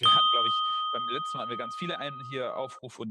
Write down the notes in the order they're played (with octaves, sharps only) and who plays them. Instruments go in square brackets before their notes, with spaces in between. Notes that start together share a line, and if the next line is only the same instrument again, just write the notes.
[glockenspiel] D#6 G7